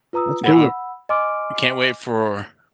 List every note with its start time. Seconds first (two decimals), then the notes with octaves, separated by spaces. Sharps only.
0.13 F4 B4 A#5 D#6 E6
0.44 F#5 B5 E6
1.09 D#5 G#5 C6 D6 F6 D7